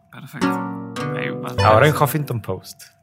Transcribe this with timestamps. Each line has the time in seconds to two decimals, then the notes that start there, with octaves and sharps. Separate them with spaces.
0.41 A#2 F#3 C#4 D4 A#4
0.96 B2 D3
1.58 G2 B4 A5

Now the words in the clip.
Perfecto. Ahí va- Ahora en Huffington Post.